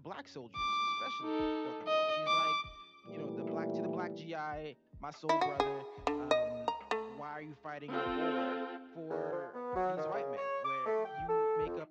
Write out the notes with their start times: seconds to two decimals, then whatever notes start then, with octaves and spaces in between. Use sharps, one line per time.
0.57 D6
1.22 D#4 A4
1.88 D#5
2.27 D6
3.06 A#2 E3 G3 A3 G4
5.29 E4
5.41 F#4
5.60 G#4
6.07 D3
6.31 D#5
6.68 A#5
6.91 A3
7.90 C4 F4 A4
9.10 E2
9.32 F3
9.54 B3
9.75 F#3
9.97 D#3
10.13 C#3
10.36 C#5
10.64 D6
10.85 A3
11.05 G5
11.29 A4
11.66 F2